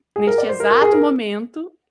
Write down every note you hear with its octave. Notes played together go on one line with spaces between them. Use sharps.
G#4
A#4
D5
C5
A#4
A#4
G#4
A#4